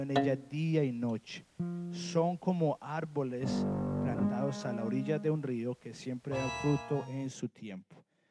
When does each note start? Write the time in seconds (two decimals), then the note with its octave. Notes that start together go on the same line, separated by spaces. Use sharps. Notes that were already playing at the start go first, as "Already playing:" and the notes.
0.16 C#3
1.59 F3
3.42 G1
4.20 G#3
6.31 D2 A#2 A#3 E5 G#5 B5
6.95 C3 A#5